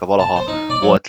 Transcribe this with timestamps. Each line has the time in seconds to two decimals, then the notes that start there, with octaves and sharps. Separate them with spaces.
0.20 A5
0.36 C5
0.48 D#4
0.70 D5
0.82 F#3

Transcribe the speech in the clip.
a valaha volt